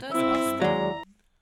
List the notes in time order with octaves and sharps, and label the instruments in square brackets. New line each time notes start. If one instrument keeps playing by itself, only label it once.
[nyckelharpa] C4 E4 [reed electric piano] E6
[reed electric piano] D#2 D5 [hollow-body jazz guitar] F#3 G#3 [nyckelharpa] A#5